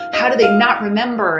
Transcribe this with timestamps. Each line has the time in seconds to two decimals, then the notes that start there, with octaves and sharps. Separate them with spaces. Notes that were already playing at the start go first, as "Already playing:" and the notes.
Already playing: F5
0.13 D#5
0.42 F5